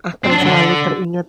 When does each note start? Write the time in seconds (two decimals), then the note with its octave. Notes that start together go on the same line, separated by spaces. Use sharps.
0.24 C4
0.31 D4
0.38 F#3
0.44 D3